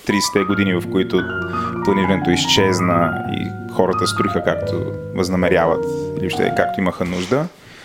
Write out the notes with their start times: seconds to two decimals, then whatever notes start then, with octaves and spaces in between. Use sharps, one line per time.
0.10 B5
0.24 D6
0.37 D#6
0.50 G#2 F6
0.67 F3
0.84 A#2
1.01 F#3
1.18 F#2 F#6
1.30 F6
1.36 F3
1.41 D6
1.53 A#2 D#6
1.65 D6
1.70 F3
1.76 D6
1.82 A#5
1.87 F#2 B5
2.04 D3 G#5
2.21 F2 F#5
2.33 G#5
2.38 D#3
2.44 A#5
2.56 G#2 B5
2.67 D6
2.73 F#3
2.79 D#6
2.90 A#2 D#6
3.02 F6
3.07 F#3
3.13 F#5
3.24 G#2 F#5
3.42 F#3
3.59 A#2
3.76 F#3
3.93 G#2 D#6
4.05 F6
4.10 F3
4.16 D#6
4.27 F#2 F5
4.38 D#5
4.44 D#3
4.50 D5
4.61 G#2 B4
4.79 D#3
4.96 G#2
5.13 F#3
5.30 F2
5.42 B4
5.47 D#3
5.54 A#4
5.64 F2 A#4
5.82 D3
5.99 F#2
6.16 D#3
6.33 A#2 F#5
6.44 F5
6.51 F#3
6.56 F5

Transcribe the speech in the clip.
30-те години, в които планирането изчезна и хората строиха както възнамеряват или ще както имаха нужда,